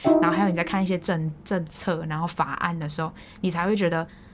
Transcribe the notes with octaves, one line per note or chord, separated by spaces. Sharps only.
D#4 E4 F#4 E5 G5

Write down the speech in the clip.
然后还有你在看一些政政策，然后法案的时候，你才会觉得，